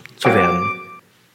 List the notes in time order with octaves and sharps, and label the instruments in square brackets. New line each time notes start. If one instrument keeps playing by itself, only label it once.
[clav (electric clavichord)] F#3 A#3 C4 [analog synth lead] D6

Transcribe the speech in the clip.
zu werden.